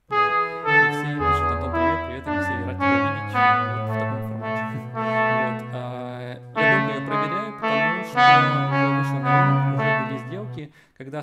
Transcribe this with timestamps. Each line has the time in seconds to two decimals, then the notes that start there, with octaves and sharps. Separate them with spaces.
0.12 E3 G#4
0.65 D3 A4
1.19 E2 G#4
1.73 E4
2.26 F#2 D4
2.80 G#2 C#4
3.34 A2 B3
3.87 A3
4.41 B2 A3
4.95 A3
6.56 C#3 A3
7.09 G#3
7.62 E3 A3
8.16 C#3 B3
8.71 C#4
9.24 C#3 B3
9.77 B2 A3